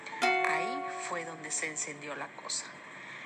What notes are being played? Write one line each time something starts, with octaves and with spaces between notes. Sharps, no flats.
F#4 F5